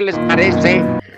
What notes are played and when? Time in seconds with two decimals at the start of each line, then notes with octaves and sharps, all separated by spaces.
0.12 A#2 D#3
0.32 F#2 B2
0.52 A#2 D#3
0.71 B2 B3